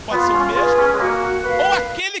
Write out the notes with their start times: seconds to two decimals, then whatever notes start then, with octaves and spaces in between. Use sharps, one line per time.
0.11 B3 F4
0.34 C#4
0.56 F4 G#4 B4
0.78 C#4
0.94 G#3
1.00 A#3 F#4
1.44 B4 F5